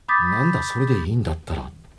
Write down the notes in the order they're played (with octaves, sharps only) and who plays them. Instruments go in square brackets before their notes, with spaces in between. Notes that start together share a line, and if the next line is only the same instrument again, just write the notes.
[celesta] B5 D6 D#6 G6 A6 B6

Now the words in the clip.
なんだ、それでいいんだったらっ